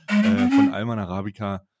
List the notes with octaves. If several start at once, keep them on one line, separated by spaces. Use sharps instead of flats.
G#3
A3
B3
C#4